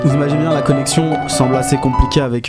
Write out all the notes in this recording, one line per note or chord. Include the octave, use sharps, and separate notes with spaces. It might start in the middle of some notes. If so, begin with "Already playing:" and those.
Already playing: B2 D5
C#2 E5
B2 E5
C#2 D5
D3 E5
D3 F#5
F#2 F#5
F#5
F#2 D5
E5
F#2 F#5
C#3 A5
F#2 B5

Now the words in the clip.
vous imaginez bien, la connexion semble assez compliquée avec,